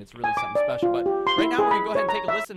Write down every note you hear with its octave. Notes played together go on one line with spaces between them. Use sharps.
G#5
D6
D5
F4
G4
C6
E4
G#4
B5
C#5
A#5
E5